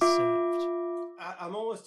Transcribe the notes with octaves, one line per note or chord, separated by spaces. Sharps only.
F4 E5 D6